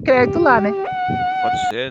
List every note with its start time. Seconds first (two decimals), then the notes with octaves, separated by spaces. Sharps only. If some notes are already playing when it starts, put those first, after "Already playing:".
0.17 G4
0.87 F#5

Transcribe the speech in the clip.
crédito lá, né? Pode ser,